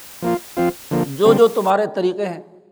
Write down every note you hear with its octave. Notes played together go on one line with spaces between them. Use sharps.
F3 A#3 F4
F3 C4 F4
D3 F3 A#3
D3 G3 C4